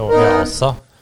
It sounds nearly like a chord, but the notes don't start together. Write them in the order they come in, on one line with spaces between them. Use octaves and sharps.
A#4 D#4 B3